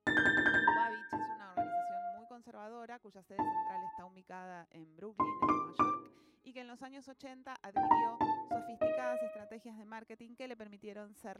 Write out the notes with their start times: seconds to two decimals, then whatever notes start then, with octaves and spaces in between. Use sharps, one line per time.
0.07 A6
0.17 G6
0.26 A6
0.37 A6
0.46 G6
0.54 A6
0.67 A#5
1.13 A5
1.57 F5
3.39 A5
5.20 C6
5.42 C6
5.49 D6
5.79 D6
7.76 G5
7.83 A5
7.91 A#5
8.21 A5
8.51 F5
8.81 D#5